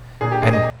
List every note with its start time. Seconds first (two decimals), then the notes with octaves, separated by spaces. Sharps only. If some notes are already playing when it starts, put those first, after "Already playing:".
0.21 A#2 G#4
0.32 G4
0.42 A#2 G#4
0.53 D#5